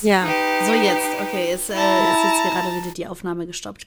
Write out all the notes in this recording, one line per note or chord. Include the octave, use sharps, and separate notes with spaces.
D#4 G4 B4
E4 A5 A#5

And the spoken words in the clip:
Ja. So jetzt, okay, ist, äh, Ja. ist jetzt gerade wieder die Aufnahme gestoppt.